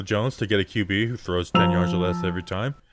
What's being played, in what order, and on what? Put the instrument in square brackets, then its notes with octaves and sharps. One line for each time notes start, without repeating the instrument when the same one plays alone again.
[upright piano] F3 A#5 E6 F7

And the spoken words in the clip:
Jones to get a QB who throws 10 yards or less every time?